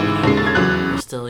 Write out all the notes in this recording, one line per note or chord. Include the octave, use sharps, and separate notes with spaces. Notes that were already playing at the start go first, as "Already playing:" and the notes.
Already playing: G#1 G#2 E3 E6
D#2 C#3 G#3 C7
A6
G#6
E2 C#3 F#3 F#6